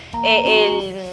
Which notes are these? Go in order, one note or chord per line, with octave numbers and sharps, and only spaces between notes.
A#3 A#5
C#4 F#4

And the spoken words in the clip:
eh,